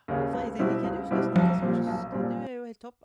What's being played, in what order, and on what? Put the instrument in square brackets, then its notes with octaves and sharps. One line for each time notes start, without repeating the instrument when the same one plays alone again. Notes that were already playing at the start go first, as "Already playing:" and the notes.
[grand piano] D#2 C#3
C#2
B2 G3 C4 E4
C#2
B2 G3 C4 E4
[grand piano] B1 [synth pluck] F3
[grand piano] A#2 G3 C4
B1
A#2 G3 C4